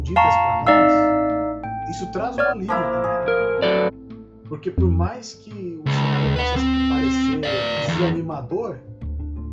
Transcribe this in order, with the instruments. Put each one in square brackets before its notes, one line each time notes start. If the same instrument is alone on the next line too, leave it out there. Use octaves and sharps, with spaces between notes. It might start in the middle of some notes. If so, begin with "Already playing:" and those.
[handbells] F5 A5 A#5 C#6
D#4 D5 E5 F5 E6
G5
C#5 D5 F6
[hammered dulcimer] F3 A#3 E4
G#4
[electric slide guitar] A#4
[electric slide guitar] F#3 A4 D5 [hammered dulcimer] B4
[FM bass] F2
[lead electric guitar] C#2
B4 F#5
C4
D5 F5
E2